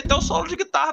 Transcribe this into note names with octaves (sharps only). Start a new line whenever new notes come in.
E4
C#4
C4
F#3